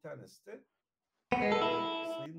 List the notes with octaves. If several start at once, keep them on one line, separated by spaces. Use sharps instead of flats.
B3
G#3
A4
E4